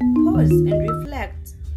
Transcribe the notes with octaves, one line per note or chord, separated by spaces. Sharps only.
B3
D#4
D#3
F4
D#5
E6